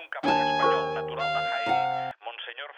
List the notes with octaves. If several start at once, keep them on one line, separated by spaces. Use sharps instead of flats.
D#2 D4 G#5 A5
A#4 C5 C#6
F5
C3 F#5